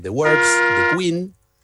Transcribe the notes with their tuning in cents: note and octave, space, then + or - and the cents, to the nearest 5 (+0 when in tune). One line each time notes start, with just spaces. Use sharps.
F4 +0 A#4 +25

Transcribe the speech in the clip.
The Works de Queen.